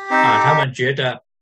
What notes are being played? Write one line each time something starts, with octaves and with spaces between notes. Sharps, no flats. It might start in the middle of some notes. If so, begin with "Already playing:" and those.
Already playing: G4
C4 D#4 C5
A4
A4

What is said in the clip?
啊，他们觉得